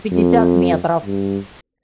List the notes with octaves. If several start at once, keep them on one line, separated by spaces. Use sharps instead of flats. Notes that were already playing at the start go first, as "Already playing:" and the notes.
F2
G2